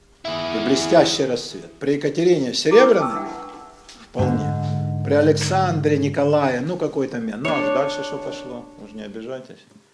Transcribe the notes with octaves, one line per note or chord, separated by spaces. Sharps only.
E4 G#4
E4 F4 D6
B4
G5 A5 C#6 E6
D4 E5 F#5
G#2 D3
D4 C#5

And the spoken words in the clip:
И блестящий рассвет. При Екатерине серебряный век? Вполне. При Александре, Николае, ну какой-то мер. Ну, аж дальше что пошло? Уж не обижайтесь.